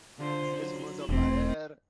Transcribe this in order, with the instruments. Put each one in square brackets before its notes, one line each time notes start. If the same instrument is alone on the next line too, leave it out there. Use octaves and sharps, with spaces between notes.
[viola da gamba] D3 F4 C5
F#3
[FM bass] E1 [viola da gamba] A3 C4 E4